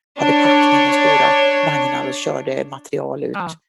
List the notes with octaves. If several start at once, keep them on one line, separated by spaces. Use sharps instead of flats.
D4 C#5